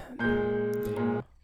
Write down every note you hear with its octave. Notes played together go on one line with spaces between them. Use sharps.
A#2 G#3 G6
A#2 G#3